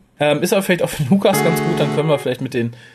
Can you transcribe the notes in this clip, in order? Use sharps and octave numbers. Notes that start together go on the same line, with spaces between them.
D3 A3 F#4 G#4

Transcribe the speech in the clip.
Ähm, ist aber vielleicht auch für Lukas ganz gut, dann können wir vielleicht mit den